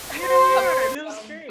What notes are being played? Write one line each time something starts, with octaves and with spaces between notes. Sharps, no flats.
C5